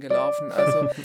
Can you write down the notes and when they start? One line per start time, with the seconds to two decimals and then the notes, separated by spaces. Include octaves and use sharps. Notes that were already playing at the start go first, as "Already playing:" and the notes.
0.10 D5
0.58 D5